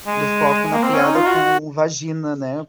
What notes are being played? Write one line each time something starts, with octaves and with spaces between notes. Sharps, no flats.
G#3
A#3
C4
C#4
D#4
F4
F#4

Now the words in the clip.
do foco na piada com vagina, né?